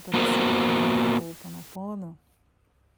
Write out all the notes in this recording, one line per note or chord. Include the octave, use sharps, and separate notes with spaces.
A#3 B3 F#4 A#4 C5